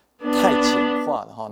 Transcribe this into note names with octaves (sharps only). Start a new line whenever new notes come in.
B3 D4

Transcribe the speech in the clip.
太简化了哈。